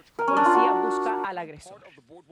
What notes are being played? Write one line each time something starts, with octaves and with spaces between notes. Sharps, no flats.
A#4
C#4
D4
F4
F#4